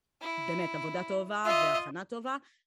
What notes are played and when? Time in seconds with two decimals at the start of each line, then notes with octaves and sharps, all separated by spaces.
0.21 E4
1.45 F4 D#5 E5